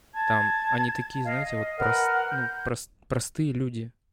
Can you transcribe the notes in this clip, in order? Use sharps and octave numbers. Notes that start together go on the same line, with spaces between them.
A5 G#6
D#5 F5
D#5
A#4 B4 F#5 F6
G6